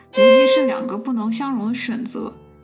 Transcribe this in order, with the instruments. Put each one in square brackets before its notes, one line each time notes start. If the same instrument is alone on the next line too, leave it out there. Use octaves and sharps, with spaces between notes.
[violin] C5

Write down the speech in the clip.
无疑是两个不能相容的选择。